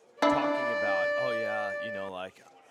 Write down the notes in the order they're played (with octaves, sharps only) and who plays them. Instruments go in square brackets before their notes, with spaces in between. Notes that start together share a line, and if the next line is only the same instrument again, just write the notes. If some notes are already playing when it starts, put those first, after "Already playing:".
[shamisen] D4 E4 [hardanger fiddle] D5